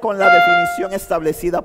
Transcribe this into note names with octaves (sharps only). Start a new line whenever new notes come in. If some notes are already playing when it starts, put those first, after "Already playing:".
F5